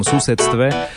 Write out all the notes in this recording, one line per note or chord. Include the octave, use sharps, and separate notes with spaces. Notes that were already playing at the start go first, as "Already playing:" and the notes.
E3 A3 F#4 A4
B2 A3 F#4 A4
E3 B3 D4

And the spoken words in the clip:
susedstve